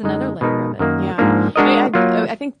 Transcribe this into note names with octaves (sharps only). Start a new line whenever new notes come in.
F#2 D3 G#3 D#4
B2 G#3 D#4 A#4
F#2 D#3 A#3
G#2 F3 A#3 D4
G#3 D4 F#4 A#4 D#5
F#3 A#3 F4